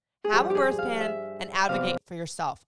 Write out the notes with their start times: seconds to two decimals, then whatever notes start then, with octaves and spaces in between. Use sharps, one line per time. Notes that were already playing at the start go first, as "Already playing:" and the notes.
0.24 G#4
0.32 G2 F3 G4
0.50 G4
0.55 G#4
0.79 F5
1.01 E5
1.68 E2 C3 F3 F5